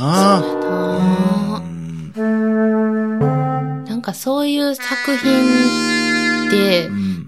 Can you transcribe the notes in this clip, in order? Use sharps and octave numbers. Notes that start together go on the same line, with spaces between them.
B2 D#3 D4
F#3
A3
D3 C4
B3
D#2 F4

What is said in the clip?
な。あうん。なんかそういう作品ってうん。